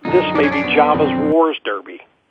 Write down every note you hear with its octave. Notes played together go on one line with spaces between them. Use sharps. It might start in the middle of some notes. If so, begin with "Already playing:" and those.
F#2 D3 F3 D#4
D4
C#4
D4
B3
F#2 D3 F3 C4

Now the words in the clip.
This may be Java's War's Derby.